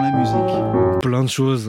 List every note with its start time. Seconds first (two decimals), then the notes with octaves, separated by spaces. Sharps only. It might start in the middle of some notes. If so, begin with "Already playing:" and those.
Already playing: G5
0.13 A1
0.33 F#3
0.53 A1
0.74 F#2